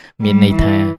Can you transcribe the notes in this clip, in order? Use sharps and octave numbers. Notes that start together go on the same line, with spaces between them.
G3
E3